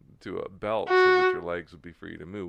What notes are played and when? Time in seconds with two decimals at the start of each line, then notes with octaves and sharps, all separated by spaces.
0.88 F#4